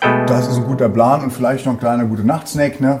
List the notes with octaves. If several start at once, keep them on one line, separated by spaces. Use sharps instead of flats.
B2 G#3 A3 A4 B4 G5